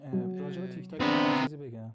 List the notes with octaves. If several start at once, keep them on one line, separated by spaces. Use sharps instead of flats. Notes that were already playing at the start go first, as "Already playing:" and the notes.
F#3
B3 C4 D4 A#5